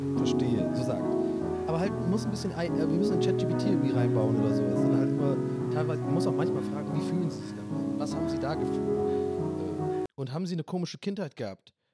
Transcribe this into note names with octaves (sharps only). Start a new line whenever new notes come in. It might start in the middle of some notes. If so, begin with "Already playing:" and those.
Already playing: F#2 C#3
E3 A3 B3 D#4 F#4
E3 D#4
A3 D#4 E4 F#4
E2 F#4
B2 A3
E2
D#3 G#3 C#4
G#4
B2 F#4
D#4
F#3 B3 D#4
C#4
B2 D#4
C#4
G#3 C#4
D#4
C#3 E4
F#3 B3
B2
F#3 C#4 F#4
G#2
D#3 F#3 C#4 F#4
G#2
D#3 A3 C#4
E2 E4
C#3 G#3 F#4
G#4
F#2 F#4
D#3 F#3
D#3 F#4